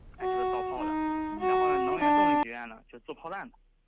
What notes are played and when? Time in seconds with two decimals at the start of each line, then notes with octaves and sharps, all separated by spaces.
0.20 F#4
0.79 D#4
1.39 F#4
1.99 D4